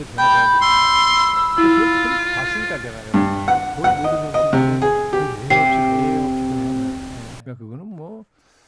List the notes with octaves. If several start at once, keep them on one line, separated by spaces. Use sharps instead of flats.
G5 B5 G6
C6 E6
E4 F4
G2
F#5
F#5
D#5
D#5
C3
G#4
G4
C3 G5 C7